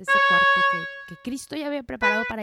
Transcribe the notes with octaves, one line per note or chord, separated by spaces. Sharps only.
C#5
B4